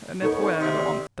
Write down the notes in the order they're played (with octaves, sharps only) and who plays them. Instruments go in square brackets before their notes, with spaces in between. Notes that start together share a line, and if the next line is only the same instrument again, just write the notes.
[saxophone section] B3 C#5 [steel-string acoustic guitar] D#4 A4 A#4
[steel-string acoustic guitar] C4 D#4 G#4
[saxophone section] C3 D#3
[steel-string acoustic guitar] D5